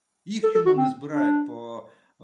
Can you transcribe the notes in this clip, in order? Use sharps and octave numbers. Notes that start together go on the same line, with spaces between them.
A4
A4
F#4
C4
D4